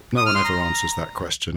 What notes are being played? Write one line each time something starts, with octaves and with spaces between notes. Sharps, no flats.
D#6
F6
C6
A#5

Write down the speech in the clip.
No one ever answers that question.